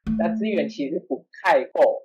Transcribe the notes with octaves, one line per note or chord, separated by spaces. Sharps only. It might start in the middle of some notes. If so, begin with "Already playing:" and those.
A3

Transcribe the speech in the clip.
那资源其实不太够。